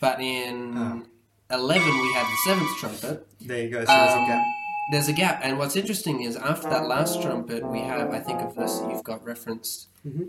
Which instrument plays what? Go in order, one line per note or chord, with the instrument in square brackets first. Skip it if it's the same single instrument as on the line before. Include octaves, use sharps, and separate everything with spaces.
[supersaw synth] B5 C#6 D6 [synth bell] C#7
[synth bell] G#5 E7
[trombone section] D#3 E3
F3 G#3 E4
B1 C3
F2 D3
B2 F3 G#4
F3 F#3 A3 B3 C4 E4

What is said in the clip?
but in Ah. 11 we have the seventh trumpet. There you go. So there's a Um, gap. There's a gap, and what's interesting is after that last trumpet, we have, I think, a verse that you've got referenced Mhm.